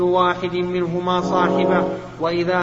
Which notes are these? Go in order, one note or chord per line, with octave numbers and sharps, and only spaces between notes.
C#3 E3 F#3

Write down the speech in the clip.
واحد منهما صاحبه. وإذا